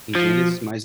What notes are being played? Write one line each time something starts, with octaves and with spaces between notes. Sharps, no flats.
F3